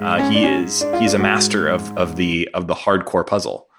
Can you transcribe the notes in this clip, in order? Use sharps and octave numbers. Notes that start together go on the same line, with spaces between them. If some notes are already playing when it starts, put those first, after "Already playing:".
Already playing: G#2
C#4
D4
C#4
D4
F4
D4
G#2 F#4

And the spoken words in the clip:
Uh, he is he's a master of of the of the hardcore puzzle.